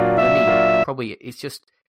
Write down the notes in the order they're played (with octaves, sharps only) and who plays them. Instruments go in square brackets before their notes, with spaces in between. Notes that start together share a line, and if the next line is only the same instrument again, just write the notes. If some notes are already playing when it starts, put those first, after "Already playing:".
Already playing: [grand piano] A#2 F#3 A#3 D4 F4
[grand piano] A#2 [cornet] E5
[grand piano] F#3 A#3 D4 F4